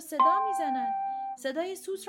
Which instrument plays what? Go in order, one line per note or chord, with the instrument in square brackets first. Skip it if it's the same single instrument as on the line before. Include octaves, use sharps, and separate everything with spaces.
[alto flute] G5 [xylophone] C6